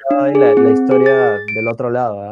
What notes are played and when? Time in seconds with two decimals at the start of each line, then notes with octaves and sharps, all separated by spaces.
0.11 D4
0.35 G#4
0.57 C4
0.91 G#4
1.06 A6
1.48 D7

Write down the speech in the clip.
me ahí la, la historia del otro lado, ¿ah?